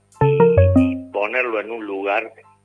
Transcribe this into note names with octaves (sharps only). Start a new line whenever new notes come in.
C#3 A4
F3 A#4
F#2 C#5
C4 D#5